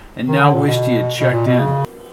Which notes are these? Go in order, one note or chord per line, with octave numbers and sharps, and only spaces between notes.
D#3
D3
A#2
B2
B2
A#2
B2
C#3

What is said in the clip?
and now wished he had checked in.